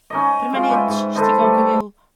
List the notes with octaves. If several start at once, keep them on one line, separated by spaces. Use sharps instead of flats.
C#4 D#4 D#5
G#3 F4
B4 D5 E5 G5
G#2
A4 B4 C5 D#5
G3 A3